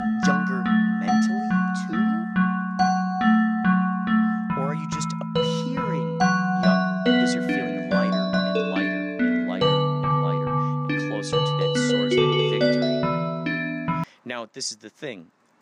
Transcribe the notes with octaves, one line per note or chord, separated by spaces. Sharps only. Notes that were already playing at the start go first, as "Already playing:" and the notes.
Already playing: A3 F#5
F#3
A3
A3 F#5
F#3
A3
F#3
F#3 F#5
A3
F#3
A3
E3
E3
E3 B4
E3
F#3 F#5
F#3 E5
B3 B4
D4
F#3 D5
E5
F#3 E5
A4
D4
B3
D3 B4
D3
D3
D4
D3 B4
B4
B3
B4
F#4
D3 A4
F#4
A4
B3 D5
E5
E3
D4
E3